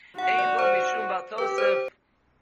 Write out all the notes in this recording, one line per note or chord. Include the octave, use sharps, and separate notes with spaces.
F#4 F#5
D5
C5
G4 B4
C5